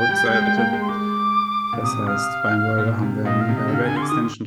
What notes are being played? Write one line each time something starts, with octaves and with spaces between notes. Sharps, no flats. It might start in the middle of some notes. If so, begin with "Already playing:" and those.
Already playing: G5
G3
G#3
G#3
A#3
G#3
C6
G#3 D6
A#2
C3 D#6
F5
A#2
C3
A#2 D#5
F5
C3
D#5
D3
C3 F5
D3 G#5
C6
D6
D#3 D#6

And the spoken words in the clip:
Rückseite. Das heißt, Beinbeuger haben wir bei der Back Extension